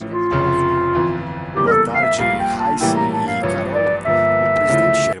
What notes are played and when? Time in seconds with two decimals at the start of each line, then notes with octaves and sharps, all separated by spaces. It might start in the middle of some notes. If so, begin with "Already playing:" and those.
Already playing: A1 A2 F3 C#4
0.10 F4
0.31 F1 F2 C#3
0.93 G1 F2 E3
1.56 E2 C#3 E3 G3 A#3 G4
1.67 A#4
1.72 A4
1.94 F5
2.03 E5
2.18 A#1 A#2 G3 F5
2.39 G5
2.60 A5
2.80 A2 E3 G3 A#3 E4 G5
2.96 A#5
3.12 A5
3.27 F5
3.42 A1 G2 F3 C#5
3.74 D5
4.05 G1 G2 F3 A#3 E5
4.68 D2 C#3 F3 A3 E4